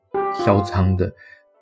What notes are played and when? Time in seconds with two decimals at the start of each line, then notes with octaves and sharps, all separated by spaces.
0.14 G4
0.39 F4